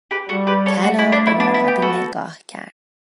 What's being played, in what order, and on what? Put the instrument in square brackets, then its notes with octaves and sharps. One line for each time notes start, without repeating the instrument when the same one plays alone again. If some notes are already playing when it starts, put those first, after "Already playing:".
[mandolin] G4 B4
[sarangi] G3 [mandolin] F#4 A4
[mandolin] G4 B4
A4 C#5
[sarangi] A3 [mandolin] F#4
[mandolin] E4
D4
E4
[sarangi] B3 [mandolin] D4
[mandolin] E4
G4
F#4 A4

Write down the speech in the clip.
کلاق به مرغابی نگاه کرد.